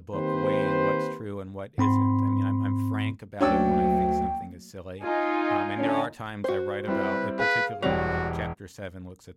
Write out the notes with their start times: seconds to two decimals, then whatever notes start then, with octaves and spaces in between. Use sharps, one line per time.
0.14 D#3 A#3 C4 G4 B4 C5
1.78 G#2 C4 B5 C6
3.40 D2 F#3 A3 A#3 C#4 D4 G5 E6
5.03 D#4 F4 G#5
5.78 D3 C#4
6.44 F#4 C5
6.87 G3 C4 E4 B4
7.39 G#4 B4 F5
7.82 E1 G3 C4 F#4 C#5 F7